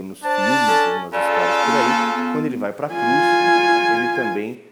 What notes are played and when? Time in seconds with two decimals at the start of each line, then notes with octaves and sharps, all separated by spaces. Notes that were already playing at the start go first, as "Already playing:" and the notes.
0.24 D4 C5 A5
0.68 C#4 A4
1.13 C#3 F4 A4 D5
1.65 A#3
2.15 B3
2.94 F4 G#5